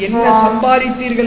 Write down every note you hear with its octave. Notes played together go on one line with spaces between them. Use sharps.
A#3
A3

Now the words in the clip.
என்ன சம்பாதித்தீர்கள்